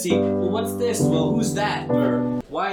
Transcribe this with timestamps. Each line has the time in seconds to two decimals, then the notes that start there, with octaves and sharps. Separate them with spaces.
0.10 G2 G3 B3
0.99 E2 D3 G3 B3
1.89 B2 B3 D4